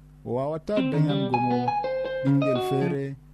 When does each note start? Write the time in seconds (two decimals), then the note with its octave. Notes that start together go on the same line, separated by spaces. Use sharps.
0.77 C4
0.93 D#3
1.09 G3
1.34 G#5
1.51 B3
1.68 G#5
1.84 C5
2.05 C5
2.27 C#3
2.42 D#5
2.55 F#4
2.81 F3